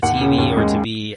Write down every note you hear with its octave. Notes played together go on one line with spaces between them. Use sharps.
D#2 F#5
C#3
D#2
G#3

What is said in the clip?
TV or to be